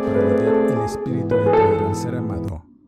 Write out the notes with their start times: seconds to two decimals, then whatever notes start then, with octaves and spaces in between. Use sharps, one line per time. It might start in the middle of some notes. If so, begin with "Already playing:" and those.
Already playing: A3 C4 G#4 D5
0.15 B4
0.47 A4
0.76 G#4
1.08 G#2 E3 B3
1.31 B4
1.46 G#4
1.53 A4